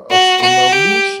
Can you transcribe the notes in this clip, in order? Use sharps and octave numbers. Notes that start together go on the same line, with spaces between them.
F#4
F#4
G4